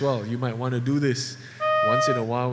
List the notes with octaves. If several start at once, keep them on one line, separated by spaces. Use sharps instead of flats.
D#5